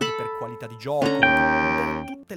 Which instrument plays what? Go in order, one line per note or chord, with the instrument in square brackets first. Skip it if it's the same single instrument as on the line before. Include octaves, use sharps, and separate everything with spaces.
[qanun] A4 A5 B5
[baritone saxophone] D3 [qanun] C#4 A#5
[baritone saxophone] D#2 [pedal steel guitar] G5